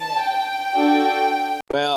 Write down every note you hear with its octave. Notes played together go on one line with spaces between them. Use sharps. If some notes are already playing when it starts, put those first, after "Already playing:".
Already playing: A5
G5
D4 F#4 A4